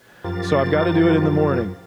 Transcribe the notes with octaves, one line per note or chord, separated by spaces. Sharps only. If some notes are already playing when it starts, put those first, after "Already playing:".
F#2 F3 F4 G4 A#4 A6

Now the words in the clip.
So I've got to do it in the morning.